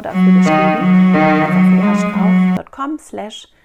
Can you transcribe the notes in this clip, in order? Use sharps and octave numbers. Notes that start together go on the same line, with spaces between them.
F#3
D#3
F#3
D#3
F#3
G#3
F#3